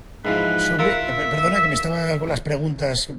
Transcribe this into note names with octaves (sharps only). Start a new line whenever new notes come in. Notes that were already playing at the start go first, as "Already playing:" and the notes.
G#2 E3 F3 B4
F4 A#4 E5 F#5